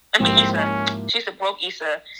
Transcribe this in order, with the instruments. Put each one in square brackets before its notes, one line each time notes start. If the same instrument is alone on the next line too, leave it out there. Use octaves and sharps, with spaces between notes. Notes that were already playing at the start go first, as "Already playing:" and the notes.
[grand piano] G#2 F3 A#3 E4 G4 [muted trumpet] C4
[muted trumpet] C#4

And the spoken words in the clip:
I mean, Issa. She's a broke Issa,